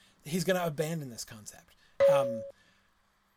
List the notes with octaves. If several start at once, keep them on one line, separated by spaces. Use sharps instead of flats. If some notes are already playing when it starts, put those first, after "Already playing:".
C#5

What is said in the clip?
He's going to abandon this concept, um,